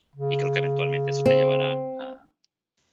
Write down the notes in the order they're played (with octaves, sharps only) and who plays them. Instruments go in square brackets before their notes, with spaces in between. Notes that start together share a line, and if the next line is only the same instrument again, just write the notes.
[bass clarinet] C#3
[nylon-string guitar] C4